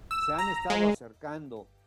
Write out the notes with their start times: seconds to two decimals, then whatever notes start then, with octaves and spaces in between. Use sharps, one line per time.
0.11 E6
0.39 A#5
0.70 G#3